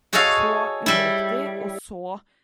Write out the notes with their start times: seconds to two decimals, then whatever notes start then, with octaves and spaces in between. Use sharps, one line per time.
0.13 F#4 G#4 A4 C#5 D#5 F5
0.86 G3 E4